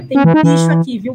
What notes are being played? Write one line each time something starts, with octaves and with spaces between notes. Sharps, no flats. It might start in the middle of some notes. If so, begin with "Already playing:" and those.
C#4
E3
D#4
E3